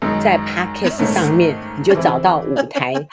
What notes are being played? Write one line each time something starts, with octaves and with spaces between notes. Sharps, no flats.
F#2 D#3 G#3 D#4
G#2 D#3 A3 C#4
E3 C4 E4 G#4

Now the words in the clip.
在 Podcast 上面，你就找到舞台，